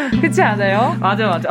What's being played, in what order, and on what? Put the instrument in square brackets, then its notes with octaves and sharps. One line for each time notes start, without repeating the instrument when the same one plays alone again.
[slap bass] B2 G3 A3